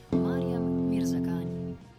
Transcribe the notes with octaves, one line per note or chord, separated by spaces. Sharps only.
F2 C3